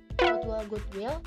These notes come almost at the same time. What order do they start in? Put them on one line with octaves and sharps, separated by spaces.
B4 F4 F#5 E5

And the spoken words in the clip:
mutual goodwill